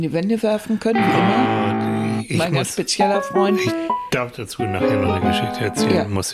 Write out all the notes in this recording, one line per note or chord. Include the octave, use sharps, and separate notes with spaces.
A2 G4
G#5
C#5
F#4
F#4
E4
B5
F#4
C4 D4 G#4 B4 C#5
G4 A4 A#4 D#5
G#3 B3 G4 C5 D#5 F#5
E3 A3 D4 E4 F4